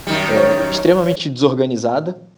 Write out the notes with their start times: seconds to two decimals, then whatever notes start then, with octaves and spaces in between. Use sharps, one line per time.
0.07 F#2 D#3 G3
0.37 C#5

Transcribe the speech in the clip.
é, extremamente desorganizada.